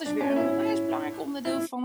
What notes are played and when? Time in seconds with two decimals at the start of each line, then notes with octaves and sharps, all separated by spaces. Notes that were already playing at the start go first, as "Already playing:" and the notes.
0.06 D4
0.21 C#4
0.36 E4
1.45 E4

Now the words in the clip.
is weer een onwijs belangrijk onderdeel van